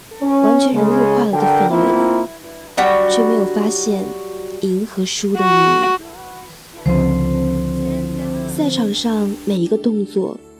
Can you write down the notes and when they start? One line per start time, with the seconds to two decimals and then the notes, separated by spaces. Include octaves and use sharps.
0.22 C#4
0.72 C#3 G#3
1.33 D3 A#4 G5
1.69 A#3 C4 E4 F4
2.77 F#3 G3 F#4 G5
5.39 F#4
6.86 C#2 D3 F3 C4 C5